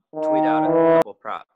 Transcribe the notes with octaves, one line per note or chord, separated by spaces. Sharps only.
D#3
E3